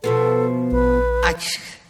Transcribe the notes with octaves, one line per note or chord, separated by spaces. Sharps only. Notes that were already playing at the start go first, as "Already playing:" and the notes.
B2 F3 B3 A4
A#1 B4